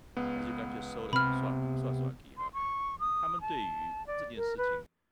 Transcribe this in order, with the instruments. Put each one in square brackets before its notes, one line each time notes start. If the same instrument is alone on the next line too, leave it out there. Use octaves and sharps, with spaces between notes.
[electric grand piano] C#2 B3
[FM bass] C3 [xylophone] B5 F6
[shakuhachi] C6
C#6
D#6
A5
D5
A#4
B4